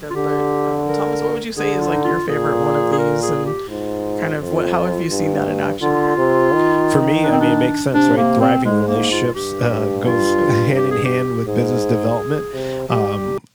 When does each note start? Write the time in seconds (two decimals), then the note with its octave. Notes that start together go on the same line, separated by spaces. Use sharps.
0.10 F4
0.15 D3 G4
0.87 A#4
1.57 D3 G#4
1.81 F4
1.93 D#4
2.04 F4
2.28 A#2 G#4
2.92 G#4
2.99 A#4
3.23 G#4
3.46 G4
3.69 G#2 F4
4.40 F2
5.11 G2
5.82 D3 F4
6.17 C3
6.52 D#3
7.24 D4
7.32 C4
7.40 D4
7.93 C3 D4
8.17 A#3
8.41 C4
8.65 G#2 G#3
8.88 A#3
9.12 F4
9.35 G2 G4
10.06 F4
10.77 G4
10.91 G#4
11.05 G4
11.47 G#2 G#4
12.53 C3
12.89 G3 G4